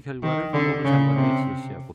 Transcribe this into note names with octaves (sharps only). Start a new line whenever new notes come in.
D#3
D3
C#3
C3